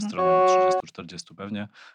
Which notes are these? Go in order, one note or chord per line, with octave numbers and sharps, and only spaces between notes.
F#4 C#5